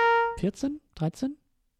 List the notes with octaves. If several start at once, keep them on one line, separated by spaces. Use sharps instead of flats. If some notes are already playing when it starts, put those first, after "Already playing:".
Already playing: A#4